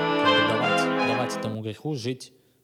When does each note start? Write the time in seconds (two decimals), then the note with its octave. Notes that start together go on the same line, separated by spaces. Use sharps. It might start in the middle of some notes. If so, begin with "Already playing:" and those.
Already playing: E3 A3 D4
0.24 C5
0.61 E3 G#3 C4 F5
0.98 G#5